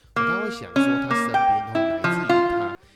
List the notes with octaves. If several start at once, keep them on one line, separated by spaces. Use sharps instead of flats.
A#3
C#4
A#3
G5
E4
F3
F4